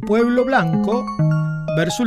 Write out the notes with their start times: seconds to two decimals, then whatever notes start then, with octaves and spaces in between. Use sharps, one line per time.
0.03 A3
0.20 D6
0.38 C5
0.54 F#5
0.73 G#3
0.92 C#6
1.07 C#6
1.19 D#3
1.31 F6
1.68 D#5
1.90 G#5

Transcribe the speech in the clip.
pueblo blanco versus